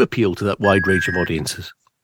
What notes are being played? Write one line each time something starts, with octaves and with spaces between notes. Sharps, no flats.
G#6
G6
A#6